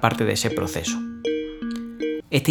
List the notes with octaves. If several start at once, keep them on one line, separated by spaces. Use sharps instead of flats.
A#3
D#4 A#4
A#3
D#4 A#4
A#3
D#4 A#4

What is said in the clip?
parte de ese proceso. Esta